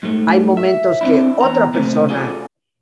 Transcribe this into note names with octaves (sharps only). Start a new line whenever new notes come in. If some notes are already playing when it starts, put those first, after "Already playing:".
G#2 A3
E5
C4 D4 E4
E2 A#5
C3 A3 A#3 C4 C#4
C#4 F4 F#4 G#4 A4 D5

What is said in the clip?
hay momentos que otra persona